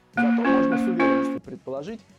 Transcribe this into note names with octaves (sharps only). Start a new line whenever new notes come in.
A#3
C#4 F4 C5
A#3
C#4 F4 C5